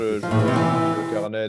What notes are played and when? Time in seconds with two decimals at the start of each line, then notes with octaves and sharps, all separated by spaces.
0.23 F3
0.31 A2
0.39 E3
0.48 C3
0.56 E3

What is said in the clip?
peut-être- je, je range le carnet